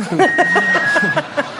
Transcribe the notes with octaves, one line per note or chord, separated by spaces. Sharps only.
A#6
G#6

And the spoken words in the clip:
kroeg.